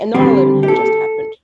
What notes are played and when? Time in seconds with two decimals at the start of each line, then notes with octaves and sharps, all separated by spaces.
0.14 D3 G3 C4 G4
0.63 G4
0.68 A4